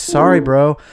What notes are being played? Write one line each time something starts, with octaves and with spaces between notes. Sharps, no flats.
C#4 E4 F4 A4